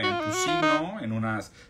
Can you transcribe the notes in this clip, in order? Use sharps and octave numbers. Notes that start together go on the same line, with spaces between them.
F#4
F4
D#4
F#4
F4
D#4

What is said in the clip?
en tu signo, en unas